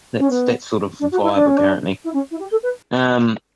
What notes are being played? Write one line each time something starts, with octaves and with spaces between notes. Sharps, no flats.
C#4
B3
D4
F#4
E4
D4
C#4
D4
E4
C#4
E4
G4
A4
B4